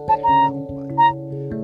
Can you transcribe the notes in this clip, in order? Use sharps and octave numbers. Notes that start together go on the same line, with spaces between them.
A5
A#5
A#5